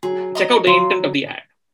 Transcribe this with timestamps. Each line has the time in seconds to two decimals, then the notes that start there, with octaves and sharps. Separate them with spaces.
0.03 F#3 G#4
0.35 D#5 A#5 D#6
0.67 F#3 F4